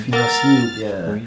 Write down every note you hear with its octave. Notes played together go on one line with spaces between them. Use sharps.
A#3 A#4 F#5 A#5 E6 F6 A6